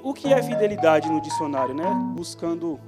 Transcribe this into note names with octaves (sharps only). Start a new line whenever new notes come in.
D#3 A#3 C#4 C#5
D#5
F#5
G#5
A#5
B5
F#3 B3 A#5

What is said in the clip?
o que é fidelidade no dicionário, né? Buscando